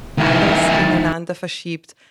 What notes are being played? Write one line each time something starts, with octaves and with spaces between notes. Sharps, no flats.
D#3 E4